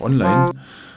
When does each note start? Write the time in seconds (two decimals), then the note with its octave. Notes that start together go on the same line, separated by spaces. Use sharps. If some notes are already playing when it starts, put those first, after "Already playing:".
0.22 F3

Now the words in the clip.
online.